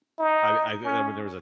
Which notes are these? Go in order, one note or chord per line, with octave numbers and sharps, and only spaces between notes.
D#4
C#4